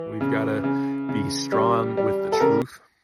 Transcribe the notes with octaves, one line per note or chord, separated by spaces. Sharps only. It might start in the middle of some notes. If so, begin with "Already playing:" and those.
Already playing: E3
C#3
C#3
C#3
G3
G3
A4
C#3 A#4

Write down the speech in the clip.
We've got to be strong with the truth